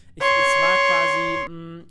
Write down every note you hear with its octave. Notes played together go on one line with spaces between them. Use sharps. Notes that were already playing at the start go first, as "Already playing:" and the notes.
C#5 C6